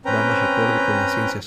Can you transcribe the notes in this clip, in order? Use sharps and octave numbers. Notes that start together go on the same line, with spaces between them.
C4 C#4 B4 G5 A#5